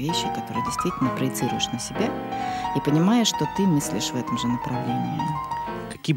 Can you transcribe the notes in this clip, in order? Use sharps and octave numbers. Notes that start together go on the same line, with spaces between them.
A#2 F#3 A#3 A#5
G5
B5
D6
D#6
C#6
A2 E3 G#3 C6
G#5
G5
A#2 F#3 A3 C4 D#4
G5
F#5
A#5
F#3 B3 E4
A#5
A5
A#5
D#3 G3 B3 D#4
C6
B5
A#5
A5
C#3 F#3 A#3 D#4 G#5
G5
G5
A#5
C6
A#5
A#2 F3 A3